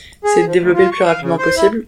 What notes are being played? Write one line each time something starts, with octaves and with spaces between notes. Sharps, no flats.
G#4
F3
D2
F4
C#6
F5
C#3
C5
E4